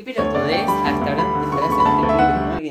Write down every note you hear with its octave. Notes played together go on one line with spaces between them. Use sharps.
D2 C#5
D2 D5
D2 G5
G3 B5
D2 B5
D2
G3 B5
D3
C#3 C#6
B5
D2 C#6
B5
D2 A5
D2
E5
D2 F#5
G3